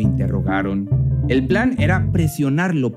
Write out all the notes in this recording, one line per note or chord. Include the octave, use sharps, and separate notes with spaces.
D2 C3 C4
D4
D2 C3
D4
C4
A#3
C4
A1 G2 D3 A3